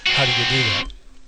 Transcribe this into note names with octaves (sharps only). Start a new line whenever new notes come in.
C4 F#4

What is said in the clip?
How do you do that?